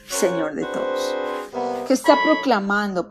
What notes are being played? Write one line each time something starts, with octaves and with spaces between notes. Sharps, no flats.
C4 C#4 F#4 A#4 C5 C#5
C4 D4 F#4 G#4 B4 C5
C3 G3 A#3 B3
F#2 A4 C#5 B5